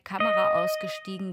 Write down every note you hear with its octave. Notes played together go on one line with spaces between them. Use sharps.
D#5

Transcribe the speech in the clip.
Kamera ausgestiegen